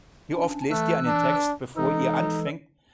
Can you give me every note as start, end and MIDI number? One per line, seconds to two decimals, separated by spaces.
0.34 0.61 61
0.34 0.61 62
0.71 1.35 52
0.71 0.99 57
0.71 1.35 88
0.71 1.35 90
1.05 1.52 62
1.77 2.46 52
1.77 2.46 56
1.77 2.42 63
1.77 2.46 69